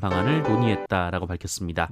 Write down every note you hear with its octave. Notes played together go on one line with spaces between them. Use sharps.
D3 A4 C5
G3 B3 D4
D3 G4 B4
G3 B3 D4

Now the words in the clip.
방안을 논의했다라고 밝혔습니다.